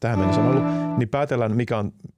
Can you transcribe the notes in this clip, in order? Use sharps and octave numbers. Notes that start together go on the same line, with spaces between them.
E3 D4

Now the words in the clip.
tähän mennessä on ollut, niin päätellään, mikä on